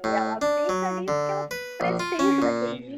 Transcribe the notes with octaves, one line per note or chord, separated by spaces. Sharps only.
A2
D4
F#3
D3
B4
A#1
F4
C#4
A#2